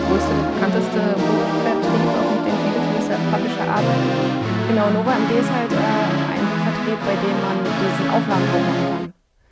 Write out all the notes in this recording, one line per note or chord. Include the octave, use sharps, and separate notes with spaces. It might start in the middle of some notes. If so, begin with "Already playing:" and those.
Already playing: D#2 D#3 G#3 C#4 F4
B2 F#3 A3
E3 G3 A#3 D#4 G4
E3 G3 A#3 D4 F4
E3 G#3 B3 D4
E3 G3 B3
C3 D#3 G3 C4 F4
A2 F#3 A3
C#3 E3 G#3 C#4
D3 F3 G#3 C#4 E4
E3 G#3 B3
C#3 F3 A#3
C#3 E3 A3 C#4
C3 F3 G#3 C#4 F4